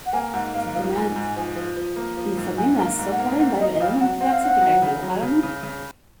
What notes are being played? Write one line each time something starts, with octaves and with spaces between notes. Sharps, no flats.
F#5
A#3 G#5
G#2 F#5
A#3 F5
F3 F5
G#2 G#5
G#2
F3
F3
F3
A#3
F3
G#2
G#2 G#5
A#3
F5
G#2
F#5
A#3
C4 F#5
F#3 D#5
D#5
F2 F5
F#3 F#5
C4 F#5
F5
C4 F#5
F#3
C#3
F#3
C#3
C#3
C#3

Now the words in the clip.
זאת אומרת, לפעמים לעשות דברים, גם אם אין לנו מוטיבציה וגם אם לא בא לנו,